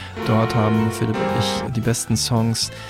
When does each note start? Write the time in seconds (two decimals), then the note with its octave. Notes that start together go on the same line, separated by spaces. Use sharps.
0.16 A3 F4 F#4 A#4
1.14 G3 A#3 C4 G#4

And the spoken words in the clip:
Dort haben Philipp und ich die besten Songs